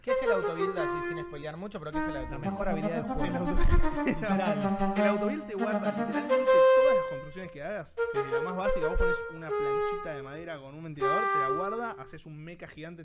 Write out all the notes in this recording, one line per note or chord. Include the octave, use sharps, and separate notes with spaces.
C5
A#4
G#4
G4
F4
D#4
G3
G#3
G3
G#3
A#3
C4
D4
C4
D4
F4
F4
D#4
D4
G3
G#3
G3
G3
G#3
A#3
G#3
G#3
A#3
D4
C5
C5
A#4
G#4
A#4
C5
A#4
A#4
G#4
G4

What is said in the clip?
¿Qué es el autobuild así sin spoilear mucho? Pero ¿qué es el La mejor habilidad del juego. El auto- Literal. El autobuild te guarda literalmente todas las construcciones que hagas, desde la más básica, vos pones una planchita de madera con un ventilador, te la guarda, haces un mecha gigante,